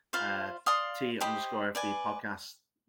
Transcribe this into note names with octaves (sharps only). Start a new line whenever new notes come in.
F4 C5 F5 B5
D5 F5 C6 D#6
G4 C5 D#5 B5
B4 D5 G#5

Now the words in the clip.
Uh, T underscore FB podcast.